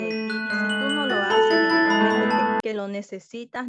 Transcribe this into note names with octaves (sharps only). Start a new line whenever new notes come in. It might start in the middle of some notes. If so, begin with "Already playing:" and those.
Already playing: A3 D#7
B6
F#6
G#3 F#6
F#7
F#7
F#4 A6
A4 B5
E4 A6
E4 A6
G#3
B5
A3
B3 B5
A5